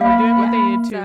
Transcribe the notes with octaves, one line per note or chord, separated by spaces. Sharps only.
A#3 F5 B5 F6